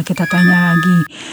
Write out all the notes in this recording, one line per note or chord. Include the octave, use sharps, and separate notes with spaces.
D7
G#6
D#6
A6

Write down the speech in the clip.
Kita tanya lagi.